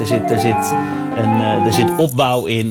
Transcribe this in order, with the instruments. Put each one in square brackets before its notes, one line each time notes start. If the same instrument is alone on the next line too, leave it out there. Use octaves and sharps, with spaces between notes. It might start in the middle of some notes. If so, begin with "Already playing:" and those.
Already playing: [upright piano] D3
[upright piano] F#3 [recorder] E5
[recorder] F5
[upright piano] A3
[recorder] G5
[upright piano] G2 [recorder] G#5
[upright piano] D3
C4
C4
[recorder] G#5
[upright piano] B3 [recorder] A5
[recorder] G#5
[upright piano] F3
[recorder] G#5
[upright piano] F3 [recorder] G5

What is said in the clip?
Er zit, er, zit een, eh, er zit opbouw in.